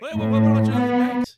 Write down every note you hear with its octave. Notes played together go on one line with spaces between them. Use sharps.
A2
B3